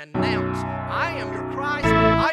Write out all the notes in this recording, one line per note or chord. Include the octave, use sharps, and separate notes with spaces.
B1 F#2
A1 A3 E4 A4 E5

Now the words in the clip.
announce, I am your Christ, I